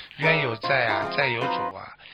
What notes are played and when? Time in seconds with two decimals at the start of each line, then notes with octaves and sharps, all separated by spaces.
0.22 D4 D#4 G#4 B4 D5 E5
0.63 B2 F4 C5
0.88 E4 F4 G4 A#4
1.02 F3 G#3 A3 C4
1.21 A#4
1.41 F3 F#3 C4 D#4 F4 B4